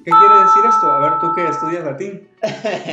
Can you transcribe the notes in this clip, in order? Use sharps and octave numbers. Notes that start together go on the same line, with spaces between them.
A5 E6